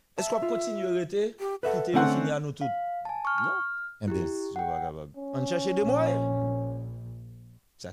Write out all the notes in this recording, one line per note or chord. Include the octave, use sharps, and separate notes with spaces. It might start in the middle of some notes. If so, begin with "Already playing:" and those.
E5 A5
F4
G4
A4 B4 E5 F#5
D3 A3 C4 C#4 F#5
F5
G#5 A5
C#6 F6
F6
E4 G4
F#5 G5
C#4
A#1